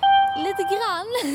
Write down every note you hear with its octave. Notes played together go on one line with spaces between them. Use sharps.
G5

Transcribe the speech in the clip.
lite grann,